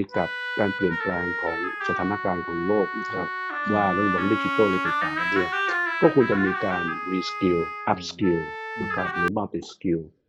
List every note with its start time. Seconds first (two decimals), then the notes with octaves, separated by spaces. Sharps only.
0.12 B4
0.80 B4
0.90 A#4
1.00 A4
1.11 A#4
1.47 A4
1.64 G#4
1.81 G4
1.98 F#4
3.51 D4
4.18 C#4
4.85 D4
5.02 D#4
5.19 E4
5.36 F#4
5.53 G4
5.69 F4
5.87 E4
6.04 D#4
6.21 E4
6.32 F#4
6.37 F4
6.46 G4
6.55 F#4
6.71 G4
6.88 G#4
8.23 A4
8.91 G#4
8.98 G4
9.05 F#4
9.13 G4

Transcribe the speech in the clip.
กับการเปลี่ยนแปลงของสถานการณ์ของโลกนะครับว่าเรื่องของดิจิทัลอะไรต่างๆแล้วเนี่ย ก็ควรจะมีการ reskill upskill นะครับหรือ multi skill